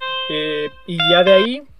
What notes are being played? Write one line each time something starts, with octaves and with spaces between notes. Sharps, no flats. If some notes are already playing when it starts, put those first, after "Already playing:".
Already playing: C5
F5
C5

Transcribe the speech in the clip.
Eh, y ya de ahí,